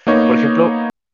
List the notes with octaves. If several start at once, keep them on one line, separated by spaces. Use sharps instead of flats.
A#3 B3 D#4 C#5